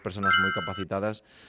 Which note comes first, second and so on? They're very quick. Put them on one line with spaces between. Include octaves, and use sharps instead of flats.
E6 G6 F6 C7 F#7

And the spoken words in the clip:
personas muy capacitadas